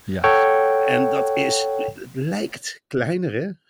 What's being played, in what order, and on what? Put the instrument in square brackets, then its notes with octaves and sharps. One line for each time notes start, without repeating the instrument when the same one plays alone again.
[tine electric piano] A4 C#5 F#5 G5